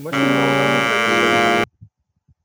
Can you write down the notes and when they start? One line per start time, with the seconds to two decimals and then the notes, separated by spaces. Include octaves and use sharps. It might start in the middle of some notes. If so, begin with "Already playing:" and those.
0.12 A#2 C#3 G3 C#4
1.04 G#2 E3 A#3 F4 G#4